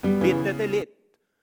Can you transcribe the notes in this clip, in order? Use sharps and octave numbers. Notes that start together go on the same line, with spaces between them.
G3 B3
C#3 E3